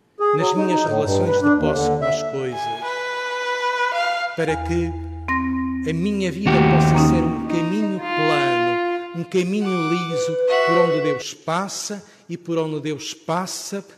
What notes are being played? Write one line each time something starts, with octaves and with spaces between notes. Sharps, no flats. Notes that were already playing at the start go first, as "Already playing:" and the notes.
G#4
F#3
D#4
D#4
A2
G2
B4
D4
D#2
D3
E5
G#5
B4
F5
E2
C4 A#6
D#2 A3 F#4 G4
A#3 C#4 D#4
D#4
F4
F#5 D6
B4
F#4 E5